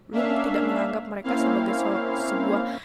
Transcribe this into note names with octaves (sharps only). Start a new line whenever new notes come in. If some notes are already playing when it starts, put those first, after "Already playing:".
A#3 C#4 D4 E5 F5
A#3 C4 C#4 E4 F5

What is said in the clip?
Lu tidak menganggap mereka sebagai so- sebuah